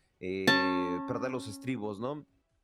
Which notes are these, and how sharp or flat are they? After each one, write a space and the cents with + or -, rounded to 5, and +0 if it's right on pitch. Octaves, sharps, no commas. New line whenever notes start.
C#4 -20 A5 +10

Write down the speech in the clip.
eh, perder los estribos, ¿no?